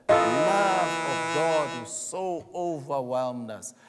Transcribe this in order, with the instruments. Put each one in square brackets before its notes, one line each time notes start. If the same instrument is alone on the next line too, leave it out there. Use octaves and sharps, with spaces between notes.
[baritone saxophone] E3 [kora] A#3 F4 A4 [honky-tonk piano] D#5 D#6